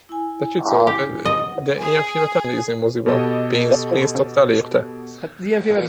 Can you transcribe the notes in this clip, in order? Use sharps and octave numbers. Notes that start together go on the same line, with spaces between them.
E4 G#5
G4
D#5 F#5
G#4
B2 B3 G4 A4 D#5 D#7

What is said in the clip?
De Csicó, ah. de, de, ilyen filmet nem nézünk moziba. Pénz, pénzt adtál érte? Hát ilyen filmet